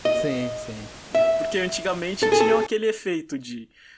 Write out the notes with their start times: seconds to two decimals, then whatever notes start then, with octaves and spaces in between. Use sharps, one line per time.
0.05 D#5
1.15 E5
2.23 A4
2.32 G#4
2.40 A4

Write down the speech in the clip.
Sim, sim. É, porque antigamente tinha aquele efeito de